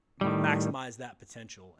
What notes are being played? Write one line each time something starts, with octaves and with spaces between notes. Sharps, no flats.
A2 D#3 G3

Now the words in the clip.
maximize that potential?